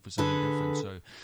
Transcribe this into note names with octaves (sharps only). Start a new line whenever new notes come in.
D3 G#4 A4 B4